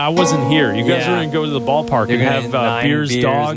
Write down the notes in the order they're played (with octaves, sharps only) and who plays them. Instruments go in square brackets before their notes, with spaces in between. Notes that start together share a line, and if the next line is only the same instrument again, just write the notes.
[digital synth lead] A#3 [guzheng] C#4 B4